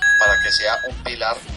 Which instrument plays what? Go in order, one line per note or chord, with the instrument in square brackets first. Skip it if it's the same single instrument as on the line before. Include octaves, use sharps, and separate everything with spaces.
[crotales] G#6